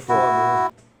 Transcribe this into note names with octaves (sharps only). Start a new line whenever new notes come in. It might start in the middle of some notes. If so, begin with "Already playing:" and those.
E4 F#4